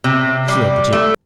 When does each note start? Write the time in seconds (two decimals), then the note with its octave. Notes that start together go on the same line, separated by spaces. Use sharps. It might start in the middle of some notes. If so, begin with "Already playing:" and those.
0.04 C3
0.48 G3
0.93 A3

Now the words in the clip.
视而不见。